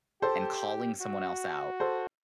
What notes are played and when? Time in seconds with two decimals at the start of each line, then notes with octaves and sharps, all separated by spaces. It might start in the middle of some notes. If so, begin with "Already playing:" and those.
0.22 G4 A4 C5
1.01 F#4
1.80 A4 C5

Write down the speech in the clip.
and calling someone else out?